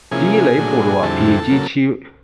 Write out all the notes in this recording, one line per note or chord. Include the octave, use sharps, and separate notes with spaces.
C3 F3 A#3 C#4 E4 G#4 G#5
A#2 F#3 A3 D4
F2 D3 G3 C4 E4 A4 A5
C#3 F#3 A#3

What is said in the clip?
迪雷部落以及其